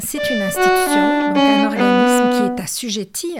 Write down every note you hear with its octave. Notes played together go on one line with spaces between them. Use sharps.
D5
F#4
D4
C#4
B3